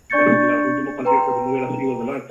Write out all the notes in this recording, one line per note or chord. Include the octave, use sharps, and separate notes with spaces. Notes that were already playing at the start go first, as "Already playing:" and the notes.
D4 D5 C#6 G6 A6 C#7
B4 G5 A#5 C6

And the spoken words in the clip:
los últimos partidos pues, no hubiera sido, ¿verdad?